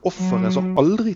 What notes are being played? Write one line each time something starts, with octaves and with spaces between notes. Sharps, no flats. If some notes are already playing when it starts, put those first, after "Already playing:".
F#3